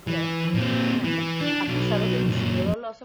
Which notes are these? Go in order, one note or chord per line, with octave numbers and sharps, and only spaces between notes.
E3
A#2 C4
E3
D4
B1 F#3
F#2 A#2